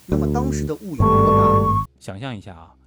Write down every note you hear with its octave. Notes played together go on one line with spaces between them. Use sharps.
D2
G#1 G2 B2 G3 A3 A4 C#6